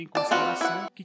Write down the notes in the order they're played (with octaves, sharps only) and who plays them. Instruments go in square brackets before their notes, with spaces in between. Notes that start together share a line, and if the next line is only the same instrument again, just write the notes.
[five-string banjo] D5 A5
C4 F4 F#4 B4
E4 F#5